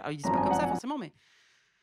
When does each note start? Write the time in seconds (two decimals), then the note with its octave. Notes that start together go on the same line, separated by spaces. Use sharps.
0.24 G#1 F#2 F3 A#5
0.37 G#5
0.51 F#5
0.63 G#5